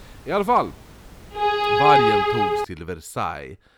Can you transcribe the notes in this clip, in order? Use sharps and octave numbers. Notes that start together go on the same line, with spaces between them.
G#4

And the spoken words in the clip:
I alla fall, vargen togs till Versailles